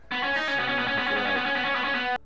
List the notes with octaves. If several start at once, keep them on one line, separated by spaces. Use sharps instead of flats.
B3
C#4
D#4
C#4
B3
C#4
B3
C#4
B3
C#4
B3
C#4
B3
C#4
B3
C#4
B3
C#4
B3